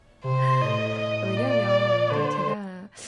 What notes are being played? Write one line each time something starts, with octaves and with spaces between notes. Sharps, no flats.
C3 C5
A2 D#5
D#5
A#2 D5
D3 C5